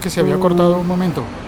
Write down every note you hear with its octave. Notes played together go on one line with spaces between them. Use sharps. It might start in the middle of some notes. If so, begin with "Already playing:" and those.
F#3
F3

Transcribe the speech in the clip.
que se había cortado un momento.